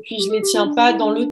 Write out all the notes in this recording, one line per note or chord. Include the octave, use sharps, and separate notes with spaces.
G4
A4
G4
F4
D4
D4
E4
D4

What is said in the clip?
puis je les tiens pas dans le